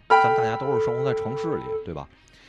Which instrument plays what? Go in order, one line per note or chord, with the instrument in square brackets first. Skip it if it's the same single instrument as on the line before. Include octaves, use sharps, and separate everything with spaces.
[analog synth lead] A4 [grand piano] G5 B5 F6